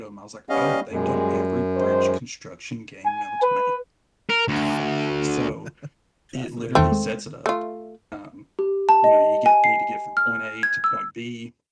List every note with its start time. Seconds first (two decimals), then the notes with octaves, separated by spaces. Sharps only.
0.49 G3 B3 C#4 D#5 F5
0.91 F#2 A#2 G3 G#3
1.77 D#3 G#3 C5
3.06 G#5
3.42 B4
4.30 A#4
4.48 D2
6.75 E2 D#3 A3 C4 F6
6.92 G#3
7.46 A3 F4
8.59 G4
8.89 A5
9.04 D#5
9.46 G#5
9.64 C7
10.17 F6
10.63 G#6
10.84 E6